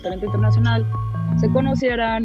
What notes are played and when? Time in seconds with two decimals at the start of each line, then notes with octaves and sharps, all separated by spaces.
0.04 F#5
0.27 A2
0.92 C#6
1.15 E3
1.28 A#3
1.48 G2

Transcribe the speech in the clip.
talento internacional se conocieran,